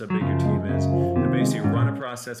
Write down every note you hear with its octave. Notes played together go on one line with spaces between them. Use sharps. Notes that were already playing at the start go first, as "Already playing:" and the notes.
F#3
F#2 C#3 F3
G#3
F#2 C#3
F3
D#2 C3
G#3
G#2 C#4
A#2